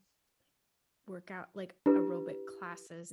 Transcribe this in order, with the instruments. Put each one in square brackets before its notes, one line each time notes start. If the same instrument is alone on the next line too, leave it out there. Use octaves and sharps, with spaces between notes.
[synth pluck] D4 [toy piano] E4 G4 B4